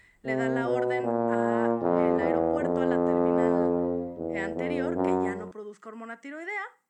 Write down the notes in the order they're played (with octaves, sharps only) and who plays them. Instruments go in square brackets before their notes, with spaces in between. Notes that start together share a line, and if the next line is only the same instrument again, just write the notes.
[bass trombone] C3
B2
A#2
F2
E2
F2
E2
F2
F#2